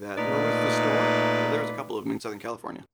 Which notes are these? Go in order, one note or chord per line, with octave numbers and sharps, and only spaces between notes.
A#2 A3 D#4 B4 D5